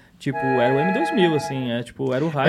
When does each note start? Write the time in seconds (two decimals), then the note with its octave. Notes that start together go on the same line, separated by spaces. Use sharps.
0.32 A#4 E5 G#5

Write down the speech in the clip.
Tipo, era o M2000, assim, é, tipo, era o hype.